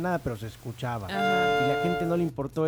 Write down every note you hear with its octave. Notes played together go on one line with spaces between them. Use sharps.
D3 F5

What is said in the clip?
nada, pero se escuchaba. Ajá. Y la gente no le importó